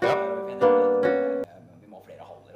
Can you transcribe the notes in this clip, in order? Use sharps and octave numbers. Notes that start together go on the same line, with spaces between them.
G3 F#4
A#3 B3 D4
C#4 F#4